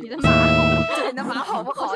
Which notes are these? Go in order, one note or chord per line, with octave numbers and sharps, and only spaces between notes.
D#2 A2 E5